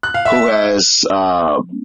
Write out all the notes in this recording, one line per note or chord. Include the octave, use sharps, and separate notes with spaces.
F#6
F5
E5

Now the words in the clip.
who has uh,